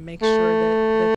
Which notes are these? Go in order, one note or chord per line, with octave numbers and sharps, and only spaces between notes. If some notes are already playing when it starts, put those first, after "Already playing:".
A3